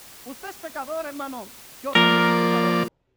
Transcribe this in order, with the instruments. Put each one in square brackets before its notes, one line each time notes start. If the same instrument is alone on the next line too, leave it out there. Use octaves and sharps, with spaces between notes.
[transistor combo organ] F3 A#3 D5 [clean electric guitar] A#4